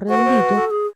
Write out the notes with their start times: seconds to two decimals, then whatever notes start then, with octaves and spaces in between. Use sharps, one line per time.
0.09 F#4 C5
0.17 B4
0.25 C5
0.40 B4
0.56 A4
0.71 G#4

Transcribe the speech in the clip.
redondito,